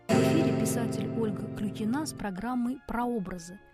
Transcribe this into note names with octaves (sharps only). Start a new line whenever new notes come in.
F#2 A2 C3 D#3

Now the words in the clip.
В эфире писатель Ольга Клюкина с программой «Прообразы.